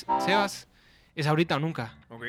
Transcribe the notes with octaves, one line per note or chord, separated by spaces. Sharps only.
C3 G3 C4 E4 A#5
A5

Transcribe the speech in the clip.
Sebas, es ahorita o nunca.